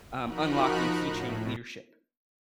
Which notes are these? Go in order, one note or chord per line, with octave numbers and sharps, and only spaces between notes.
F3 D#4 F#4 A#4 B5 F#6
A2